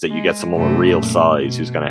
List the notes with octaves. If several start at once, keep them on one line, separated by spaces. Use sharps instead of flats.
G#3
F#2 C3 A3
A#2
B2